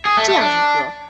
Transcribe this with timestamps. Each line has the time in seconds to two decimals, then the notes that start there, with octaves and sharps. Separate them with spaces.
0.05 G#4
0.17 A3
0.29 A3
0.41 D4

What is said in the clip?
这样如何？